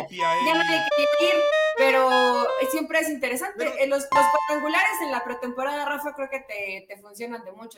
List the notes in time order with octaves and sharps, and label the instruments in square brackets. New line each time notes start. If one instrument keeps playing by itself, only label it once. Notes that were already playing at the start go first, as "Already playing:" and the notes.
[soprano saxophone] B5
G#5
D5
D#5
A#4
G#5
C#5
C5
[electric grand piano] A5 C6